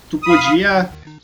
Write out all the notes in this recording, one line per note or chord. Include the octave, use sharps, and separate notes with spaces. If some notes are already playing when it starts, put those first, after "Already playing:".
F5 B5 D#6